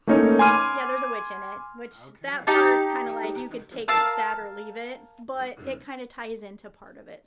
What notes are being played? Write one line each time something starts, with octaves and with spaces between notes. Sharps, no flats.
A3 A#3 C#4 D#4 A#4 C#5
G#5 B5 C6 D6 F6 D#7
D#4 G4 A5
A#4 F5 A5 E6